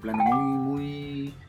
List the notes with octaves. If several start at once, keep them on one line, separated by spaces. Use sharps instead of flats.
A5
G5
F#5
D6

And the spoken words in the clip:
plano muy, muy